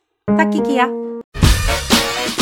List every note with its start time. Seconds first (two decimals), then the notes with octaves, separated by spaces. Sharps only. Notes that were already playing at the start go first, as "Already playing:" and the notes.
0.28 G#3
0.58 A#3